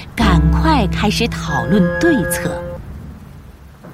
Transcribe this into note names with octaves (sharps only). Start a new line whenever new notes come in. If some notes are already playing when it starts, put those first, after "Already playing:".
C2 D3 E3 E4
F3 G#6